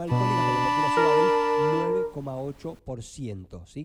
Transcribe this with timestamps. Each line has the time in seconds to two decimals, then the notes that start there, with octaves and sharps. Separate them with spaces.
0.11 B2 D4 A5 B5
0.97 A#4